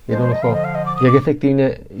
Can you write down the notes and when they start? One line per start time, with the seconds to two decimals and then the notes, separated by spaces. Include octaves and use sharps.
0.09 F3 G#3 C5
0.21 C5
0.32 D#5
0.42 D3 F3 F5
0.53 D#5
0.64 F5
0.74 D#5
0.85 D6
0.96 D#6
1.06 D6